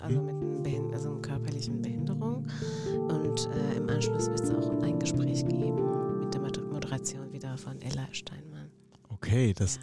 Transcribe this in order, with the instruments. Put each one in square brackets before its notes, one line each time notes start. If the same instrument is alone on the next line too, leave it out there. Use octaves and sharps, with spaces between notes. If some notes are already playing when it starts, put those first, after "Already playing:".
[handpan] D3 G4
A3 F4
A#2 A4
A3
A#2
G3 A#3
D3
A3
E3 A4
G4
A#3 A4
A#2 A4
G3 A#3 A#4
A#2 A#4
A4
A3 F4
F4
D4
C3 E4
D4
E3 A3
C4
C3 D4
E4
E3 A#3 F4
A4
C3 G4
G3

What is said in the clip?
also mit einem Behind also einer körperlichen Behinderung. Und äh, im Anschluss wird es auch ein Gespräch geben mit der Moderation wieder von Ella Steinmann. Okay, das ja.